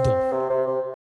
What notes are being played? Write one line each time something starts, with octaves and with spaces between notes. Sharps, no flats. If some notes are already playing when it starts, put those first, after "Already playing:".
Already playing: C4
C3
C3
C3